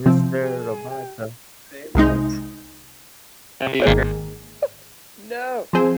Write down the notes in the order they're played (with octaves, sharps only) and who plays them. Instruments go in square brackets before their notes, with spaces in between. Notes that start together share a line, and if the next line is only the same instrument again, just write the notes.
[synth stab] C3 F3 C4
C2 C3 G#3 D#4
G#1 G#2 D#3 A#3 G#4
F3 C4 G#4 C5